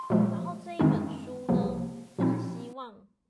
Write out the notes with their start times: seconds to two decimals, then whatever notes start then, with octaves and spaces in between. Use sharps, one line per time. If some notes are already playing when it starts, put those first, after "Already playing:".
Already playing: C6
0.10 A#2 F3 G#3
0.79 F#2 D#3 G#3 C4 D#4
1.49 C2 C3 F3 A#3
2.19 A#2 F3 C4 D#4